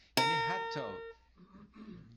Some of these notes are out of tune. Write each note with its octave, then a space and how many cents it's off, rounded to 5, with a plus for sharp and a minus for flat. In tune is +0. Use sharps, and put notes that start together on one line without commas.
A#4 -30